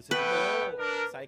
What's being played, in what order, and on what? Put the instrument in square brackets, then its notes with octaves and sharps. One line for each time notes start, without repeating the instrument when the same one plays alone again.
[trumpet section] A3 B3 G5 [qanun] B4
[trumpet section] D4 A#4